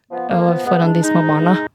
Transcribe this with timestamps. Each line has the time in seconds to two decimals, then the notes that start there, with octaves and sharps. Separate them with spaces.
0.11 F3 B3
0.29 F2 A#3
0.47 F3 B3
0.66 G#2 B3
0.84 G#3 D4
1.03 G#3 D#4
1.21 G#2
1.40 G#3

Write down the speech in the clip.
og foran de små barna.